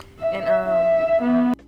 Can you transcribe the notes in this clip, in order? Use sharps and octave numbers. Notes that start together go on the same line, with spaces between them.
E5
E5
B3